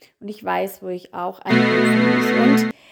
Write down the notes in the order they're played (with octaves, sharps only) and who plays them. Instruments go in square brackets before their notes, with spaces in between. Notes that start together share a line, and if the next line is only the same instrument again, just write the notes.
[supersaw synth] B2 A3 B3 A#6 C7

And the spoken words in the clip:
Und ich weiß, wo ich auch anknüpfen muss. Und